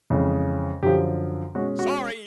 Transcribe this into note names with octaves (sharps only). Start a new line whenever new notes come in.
F2 C#3 E3 G#3
F#2 D3 F3 G4
B2 G#3 C#4 F#4
F#4